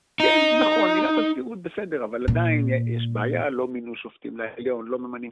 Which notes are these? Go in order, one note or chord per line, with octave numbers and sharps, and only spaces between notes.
D#4
A#2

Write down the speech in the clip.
כן, נכון, עילת הסבירות בסדר, אבל עדיין יש בעיה, לא מינו שופטים לעליון, לא ממנים